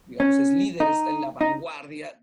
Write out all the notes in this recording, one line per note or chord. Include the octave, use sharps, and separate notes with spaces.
C#4
D#4
D#4